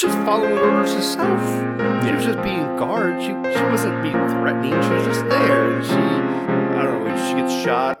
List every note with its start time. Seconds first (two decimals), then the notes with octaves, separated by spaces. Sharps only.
0.04 C#4 G#4
0.07 F3 G#3
0.43 C5
0.57 C#5
0.62 F3 G#3 C#4 C5
1.21 A#2 G#3 C4
1.79 A#2 G#3 C4 A#4
2.38 F3 C4
2.96 F3 C4 C5
3.44 C5
3.55 A#2 F3 A#3 C#4 A#4
4.14 A#2 F3 A#3 C#4 A#4
4.72 A#2 G#3 C#4 C5
4.91 A#4
5.10 A#4
5.30 A#2 G#3 C#4 C#5
5.40 C5
5.51 C#5
5.89 C3 F3 G#3 C#4
6.48 C3 F3 G#3 C#4
7.06 F3 C4
7.64 F3 C4 A#4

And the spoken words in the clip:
just following orders herself. She was just being guard. She she wasn't being threatening. She was just there, and she, I don't know, she gets shot